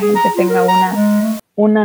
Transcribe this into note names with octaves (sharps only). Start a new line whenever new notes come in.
G#4
A#5
F4
A#4
A#5
G#3
A3